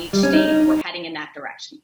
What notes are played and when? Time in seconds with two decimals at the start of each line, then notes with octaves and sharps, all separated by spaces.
0.13 G3
0.23 C#4
0.33 D#4